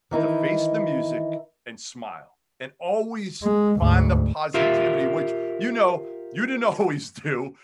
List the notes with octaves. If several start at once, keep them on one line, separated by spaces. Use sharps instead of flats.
D#3 E3 D#4 E4
G#3
D2 G#2
F4 G4 A#4 E5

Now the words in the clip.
to face the music and smile and always find the positivity, which you know you didn't always do.